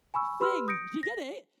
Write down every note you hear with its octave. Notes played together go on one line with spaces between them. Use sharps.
G#5 B5 C#6 E6
G4 B4 B5 C6 E6 F6
D#6 G6 A#6 C#7 D7
A#6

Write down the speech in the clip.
thing. Do you get it?